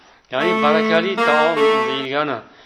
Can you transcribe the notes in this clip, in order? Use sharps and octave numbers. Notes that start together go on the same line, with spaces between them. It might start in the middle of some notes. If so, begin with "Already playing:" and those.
A3
A#3
A3